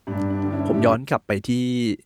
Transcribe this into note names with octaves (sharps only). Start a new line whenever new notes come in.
G2 D4
D4
D3 G3
C#4 E4
E4 G4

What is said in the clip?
ผมย้อนกลับไปที่